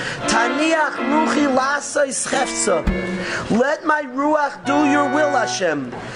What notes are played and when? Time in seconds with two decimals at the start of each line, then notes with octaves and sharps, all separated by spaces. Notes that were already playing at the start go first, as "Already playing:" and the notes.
0.19 D4 F4 C5 E5 F5
0.95 A#3 C#4 F4 E5
2.29 A#3 E4
2.87 F#3 F4 C#5
4.65 B2 F#5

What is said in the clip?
"Taniach ruchi lasa ischefza." Let my ruach do your will, Hashem.